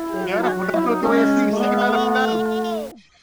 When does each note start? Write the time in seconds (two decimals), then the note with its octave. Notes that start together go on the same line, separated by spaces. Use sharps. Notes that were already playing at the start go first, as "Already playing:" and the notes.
Already playing: E4
0.15 F#3
0.37 E4
0.44 F#4
0.58 F#4
0.72 F#3 E4
0.88 D#4
1.02 G#3 C#4
1.52 A3
1.60 B3
1.89 A3